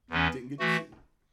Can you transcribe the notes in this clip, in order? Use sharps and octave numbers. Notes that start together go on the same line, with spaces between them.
E2 E3 C#4
E3 A3 F#4